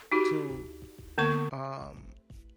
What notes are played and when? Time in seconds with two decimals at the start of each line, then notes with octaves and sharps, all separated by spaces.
0.12 D#4 F#4 G4
1.18 D3 A#3 B3 C#6